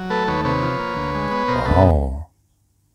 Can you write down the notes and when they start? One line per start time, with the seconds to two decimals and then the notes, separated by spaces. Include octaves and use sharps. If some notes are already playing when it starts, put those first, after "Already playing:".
Already playing: F#3
0.10 A3 A4 B4
0.27 D#2 B4 C#5
0.45 C3 B4 C#5
0.62 F3
0.79 A#3
0.96 D2
1.14 G#3
1.31 B3
1.48 B2 A#4 C5
1.65 B2 A4 B4